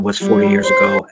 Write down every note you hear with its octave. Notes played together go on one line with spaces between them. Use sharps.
G3
C5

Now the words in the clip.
was 40 years ago.